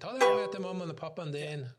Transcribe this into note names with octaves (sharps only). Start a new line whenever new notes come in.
G4 B4 C#6